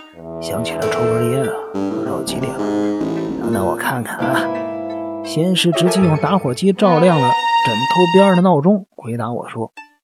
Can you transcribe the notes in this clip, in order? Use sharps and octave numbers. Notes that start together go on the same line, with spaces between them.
E2
A3 A#4 C5
G2
A2
C3
D1
C3
G#2
A1
D#1
A#2
G#2 A#3 E4 B4
F4 G4 C#5 D#5 E5
G4 A4 A#4 E5 G#5
G2 A4 D#7
C#7
B3
A#5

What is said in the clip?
想起来抽根烟啊，不知道几点了。等等我看看啊。先是直接用打火机照亮了枕头边的闹钟，回答我说